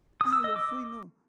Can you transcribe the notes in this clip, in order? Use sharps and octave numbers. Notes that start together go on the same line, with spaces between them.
D#6
E6
D#5
D6